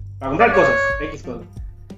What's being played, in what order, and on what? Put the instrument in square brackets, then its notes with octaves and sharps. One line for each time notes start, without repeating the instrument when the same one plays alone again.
[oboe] D5
D4
C#5